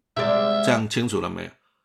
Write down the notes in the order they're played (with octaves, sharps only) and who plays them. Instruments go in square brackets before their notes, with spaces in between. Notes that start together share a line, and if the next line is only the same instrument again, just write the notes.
[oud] C3 G#3 D5 [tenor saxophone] E5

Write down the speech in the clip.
这样清楚了没有？